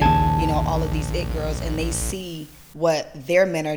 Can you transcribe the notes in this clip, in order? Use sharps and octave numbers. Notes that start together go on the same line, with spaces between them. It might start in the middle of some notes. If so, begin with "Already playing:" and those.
A#1 D#2 C#3 G#5 A5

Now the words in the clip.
and you know all of these it girls, and they see what their men are